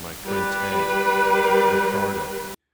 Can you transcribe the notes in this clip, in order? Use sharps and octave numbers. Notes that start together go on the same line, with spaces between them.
G3 B4